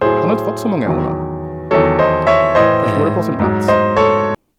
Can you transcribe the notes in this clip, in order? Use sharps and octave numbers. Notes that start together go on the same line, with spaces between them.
A2 F#3 G#4 C5
E2 D#3 F#3
E2 D#3 F#3 A4 C#5
C5 D#5
C#5 E5
A2 E3 C5 D#5
G#2 F#3
C5 D#5
A4 C#5